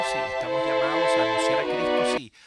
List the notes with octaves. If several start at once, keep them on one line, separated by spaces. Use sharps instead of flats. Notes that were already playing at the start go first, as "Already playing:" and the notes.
Already playing: G4 C5 E5 A5
E4 A4 C5
B3 D#4 F#4 B4 D5